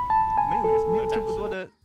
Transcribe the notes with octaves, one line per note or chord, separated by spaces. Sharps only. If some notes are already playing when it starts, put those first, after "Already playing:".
Already playing: B5
A5
G#5
A4